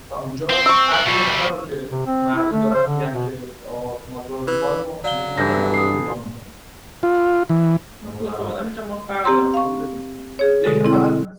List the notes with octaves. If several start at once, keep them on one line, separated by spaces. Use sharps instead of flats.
C4
C#6 E6
A#4 F#5
B2 G3
C3
C4
E4
A3
C5
D3
B2
E3 B4
F#3 D5 F5 G7
G2 D3 E3 G6 A#6
D#6 C7
F4
E3
C4 G4 A#5 C6 E6
F5 C#6
G#4 C#5
B2 D3 G#3 A4
C4 E4 C6